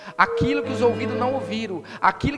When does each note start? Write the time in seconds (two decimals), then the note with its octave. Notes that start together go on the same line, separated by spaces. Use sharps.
0.23 A#4
0.63 G#2 D3 A3 C5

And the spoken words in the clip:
aquilo que os ouvidos não ouviram, aquilo